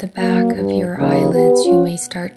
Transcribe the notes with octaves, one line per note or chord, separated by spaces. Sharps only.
F#3 A#3
G2
D#2 C#3
B3 G4 B4
C#4 F4